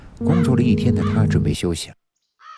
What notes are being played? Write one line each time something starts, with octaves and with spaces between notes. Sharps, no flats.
G2 A#3
G#3
D#3
G#3
G2 G#3
D#3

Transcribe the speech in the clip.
工作了一天的他准备休息。